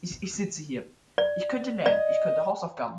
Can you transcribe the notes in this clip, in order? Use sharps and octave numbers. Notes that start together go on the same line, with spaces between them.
D5
D5 D#5